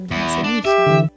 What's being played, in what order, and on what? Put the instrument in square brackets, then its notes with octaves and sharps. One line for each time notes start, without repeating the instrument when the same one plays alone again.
[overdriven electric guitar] E2
D4
[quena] G4 [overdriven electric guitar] E5
[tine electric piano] D3 E3